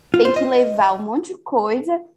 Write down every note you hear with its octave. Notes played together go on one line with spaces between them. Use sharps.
F4
C5
D#5